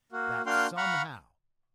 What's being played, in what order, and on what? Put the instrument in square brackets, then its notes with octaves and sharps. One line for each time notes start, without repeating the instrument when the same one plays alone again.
[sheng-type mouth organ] A#3 F#4
A#3 D4 F#4 F5 G5 C6
F5 F#5 A#5 B5 C#6